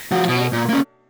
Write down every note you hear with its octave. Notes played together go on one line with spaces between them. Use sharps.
F3 F#4
B2
A#2
A#3 C#4